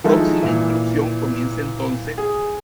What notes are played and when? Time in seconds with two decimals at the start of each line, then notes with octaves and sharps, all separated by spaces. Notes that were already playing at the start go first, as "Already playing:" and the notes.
0.04 D#3 F3 G#3 D#4 E4 A4
0.42 A#2 E3
2.18 G#4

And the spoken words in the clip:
próxima instrucción comience entonces,